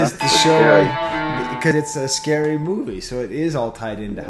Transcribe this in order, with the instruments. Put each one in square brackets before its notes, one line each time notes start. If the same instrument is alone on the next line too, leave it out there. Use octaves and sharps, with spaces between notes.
[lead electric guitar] E3 [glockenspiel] A5
[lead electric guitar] D#3
D3
D#3
E3
D#3
B2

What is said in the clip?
was to show because it's a scary movie, so it is all tied into Yeah.